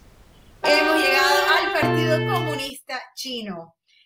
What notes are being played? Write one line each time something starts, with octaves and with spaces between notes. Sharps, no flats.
D4 F#4 G4 A#5
B2 F4 A4